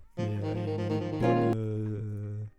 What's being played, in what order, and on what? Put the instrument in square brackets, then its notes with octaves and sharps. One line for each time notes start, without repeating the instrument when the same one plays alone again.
[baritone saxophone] F3
D#3
F3
D#3
F3
D#3
F3
D#3
[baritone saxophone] F3 [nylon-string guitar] G#3 C#4 F4
[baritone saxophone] D#3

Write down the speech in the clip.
Mais euh, il y en a une bonne euh,